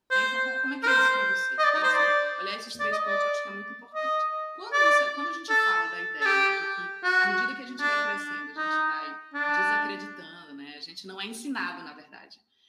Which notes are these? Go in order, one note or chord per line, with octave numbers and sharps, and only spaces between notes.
C5
A#4
C5
D#5
D5
D#4
C5
D5
D5
D#5
D5
D#5
D5
A4
A4
G4
F#4
D4
D#4
D4